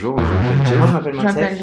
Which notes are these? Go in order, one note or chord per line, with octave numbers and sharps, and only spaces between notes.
E2
F#2
B2
C#3
B2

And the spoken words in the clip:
bonjour, oui, je m'appelle Jeff. Moi, je m'appelle Je m'appelle Mathilde.